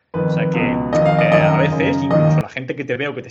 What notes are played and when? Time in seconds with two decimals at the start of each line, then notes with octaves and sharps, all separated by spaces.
0.14 F2 D#3 B4
0.53 C#2 B2
0.93 F2 D#3 D#5
1.06 F5
1.19 D#5
1.32 F#2 D#3 D#5
1.71 F#2 C#3
2.10 D#2 D#3 D#5